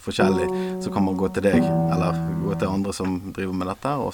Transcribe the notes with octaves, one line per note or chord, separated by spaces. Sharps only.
F#3
E2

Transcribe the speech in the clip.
forskjellig. Så kan man gå til deg eller gå til andre som driver med dette, og